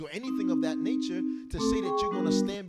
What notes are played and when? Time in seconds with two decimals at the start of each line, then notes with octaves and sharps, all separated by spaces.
0.23 C4 D#4
1.58 A3 C4 A4 C6 D6
1.82 G#4 G5 C#6
2.11 G3 B3 D4 F#4 A#4